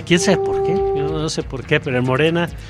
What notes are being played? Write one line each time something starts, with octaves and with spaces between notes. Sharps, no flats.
G4